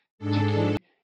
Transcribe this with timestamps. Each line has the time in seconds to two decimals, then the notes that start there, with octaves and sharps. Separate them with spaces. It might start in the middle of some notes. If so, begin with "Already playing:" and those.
0.18 G#2 G#3 D4 A4